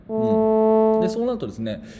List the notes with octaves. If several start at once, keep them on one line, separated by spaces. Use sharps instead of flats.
A3